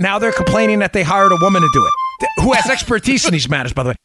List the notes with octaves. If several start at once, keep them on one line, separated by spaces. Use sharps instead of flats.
C5
D6
C6
A5
A5